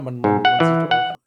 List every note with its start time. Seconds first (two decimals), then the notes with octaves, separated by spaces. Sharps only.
0.24 G#2
0.45 F#5
0.60 E3
0.91 F#5